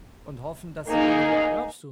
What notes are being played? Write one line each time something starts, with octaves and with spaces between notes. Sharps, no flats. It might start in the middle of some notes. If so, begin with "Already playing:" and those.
A#3 D#4 G#4